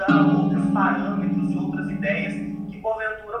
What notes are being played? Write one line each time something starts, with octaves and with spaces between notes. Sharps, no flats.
D#3 F3 G3 G#3 C#4 D4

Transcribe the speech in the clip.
dar outros parâmetros e outras ideias que, porventura,